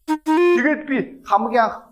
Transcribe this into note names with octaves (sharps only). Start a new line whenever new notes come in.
D#4
D#4
F4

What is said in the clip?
Тэгээд би хамгийн анх